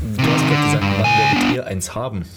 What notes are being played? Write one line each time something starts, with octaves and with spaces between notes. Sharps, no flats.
C3 D#3
D3
G2
C#2 G#5
B3 D4